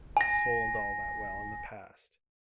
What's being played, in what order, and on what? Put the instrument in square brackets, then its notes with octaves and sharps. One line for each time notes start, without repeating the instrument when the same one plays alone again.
[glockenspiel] G#5 A#6